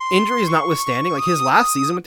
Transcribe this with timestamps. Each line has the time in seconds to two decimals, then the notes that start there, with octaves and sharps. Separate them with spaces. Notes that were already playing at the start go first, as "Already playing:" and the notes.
Already playing: C6
0.47 C#6
1.18 D#6
1.53 D#6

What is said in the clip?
injuries notwithstanding, like his last season with